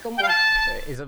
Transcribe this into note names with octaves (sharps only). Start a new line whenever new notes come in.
G5
F5
A5